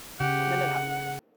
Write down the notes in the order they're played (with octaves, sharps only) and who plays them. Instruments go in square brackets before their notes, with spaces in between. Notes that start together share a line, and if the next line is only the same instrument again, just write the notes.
[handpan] C#3 [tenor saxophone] G4 [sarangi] F#5